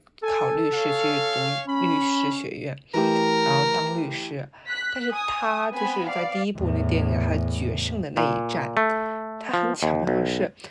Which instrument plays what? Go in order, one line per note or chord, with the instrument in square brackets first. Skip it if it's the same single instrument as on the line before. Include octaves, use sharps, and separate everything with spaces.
[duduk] A4 [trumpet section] G#5
[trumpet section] C#4 C#5 F5
[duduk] C#4 [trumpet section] B5
[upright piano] E3 A3 G4 [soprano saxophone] A#4
[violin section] F#6 B6
G#5 D#6
B3 C4 G#5 B5
D5 F5
[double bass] E2 A2
[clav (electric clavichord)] A#2
A3
F3
D#2
B1